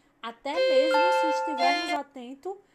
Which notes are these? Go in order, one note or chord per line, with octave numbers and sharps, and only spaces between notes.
C5
A5 F6
F4 F5